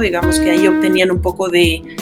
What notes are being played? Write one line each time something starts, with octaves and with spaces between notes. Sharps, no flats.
D#4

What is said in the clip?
Digamos que ahí obtenían un poco de